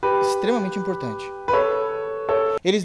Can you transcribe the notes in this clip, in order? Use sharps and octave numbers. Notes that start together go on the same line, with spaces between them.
G4 B4
B4
A4 C#5
A4 C#5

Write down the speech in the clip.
extremamente importante. Eles